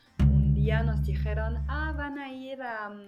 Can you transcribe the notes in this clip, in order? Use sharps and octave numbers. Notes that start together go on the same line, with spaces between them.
C#2 D3